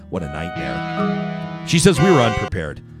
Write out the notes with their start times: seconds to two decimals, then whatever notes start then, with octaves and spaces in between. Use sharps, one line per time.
0.19 D#5 F#5
0.56 E3
0.97 G3 G#4 D6
1.96 G4 C5 F#5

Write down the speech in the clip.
What a nightmare. She says, we were unprepared.